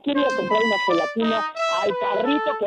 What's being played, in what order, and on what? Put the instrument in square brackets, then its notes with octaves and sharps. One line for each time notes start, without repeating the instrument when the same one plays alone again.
[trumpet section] C5
B5
D5
D#4
E5
B4
A4